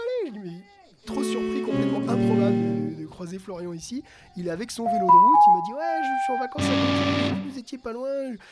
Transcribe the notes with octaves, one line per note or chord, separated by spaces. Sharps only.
A3 F#4
C3 G#3 C#4
A#2 C#3 G3
F5
B5
G#5
G5
G2 C#3 D5